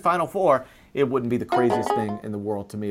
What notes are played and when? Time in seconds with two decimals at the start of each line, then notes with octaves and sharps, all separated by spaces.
1.52 F4 F#4 B4
1.70 G#3 B3 D4
1.86 C#4 G#4
2.09 F4